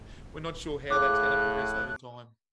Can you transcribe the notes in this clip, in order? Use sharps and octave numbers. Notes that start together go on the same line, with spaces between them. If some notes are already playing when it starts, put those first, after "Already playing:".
A2 G#4 F5 D6 F#6